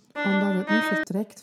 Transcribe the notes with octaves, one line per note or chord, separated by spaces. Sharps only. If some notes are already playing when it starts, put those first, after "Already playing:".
D4
D#4